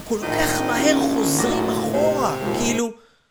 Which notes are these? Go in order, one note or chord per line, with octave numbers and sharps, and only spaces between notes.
A#1 A2 D#3
C#4 D#4 E4 G4
A2 F#3 D6 A6 A#6
C3 C4 G4
D#2 A#2 G#3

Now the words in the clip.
כל כך מהר חוזרים אחורה. כאילו,